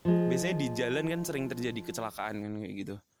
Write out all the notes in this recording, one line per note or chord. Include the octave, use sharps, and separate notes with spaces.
F3 G#3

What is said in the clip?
Biasanya di jalan kan sering terjadi kecelakaan kan kayak gitu.